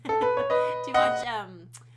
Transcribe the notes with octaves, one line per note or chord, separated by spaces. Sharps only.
A4
B4
C#5
B4 D#5
D#5 F#5